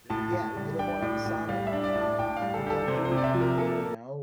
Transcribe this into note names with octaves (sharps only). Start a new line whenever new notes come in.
A2 A5
A2
G3
D4 G5
A2
A2
G3 F5
E5
D4
D5
A2
A5
A2 G5
F5
G3
A4
D4 G4
A4
C3 C5
C5
C3
D5
E5
F3
A#4
A#3 A4